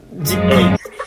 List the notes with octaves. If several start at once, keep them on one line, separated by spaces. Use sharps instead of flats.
G#1 F#2 F3 G#3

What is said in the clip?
時うん。期、